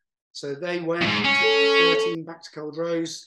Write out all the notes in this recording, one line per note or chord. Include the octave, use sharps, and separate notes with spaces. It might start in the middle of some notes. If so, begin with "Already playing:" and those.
F2 G#2
C#4
A4